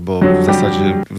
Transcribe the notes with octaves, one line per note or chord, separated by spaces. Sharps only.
F2 D3 F#3 G3 F#4
G3 G4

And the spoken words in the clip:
bo w zasadzie w